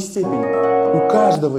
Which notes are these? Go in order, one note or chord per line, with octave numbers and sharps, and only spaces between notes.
A#2 F#3 A#3 C#4 C#5
C#5
D#5
E5
F#5
E3 G#3 B3
F#4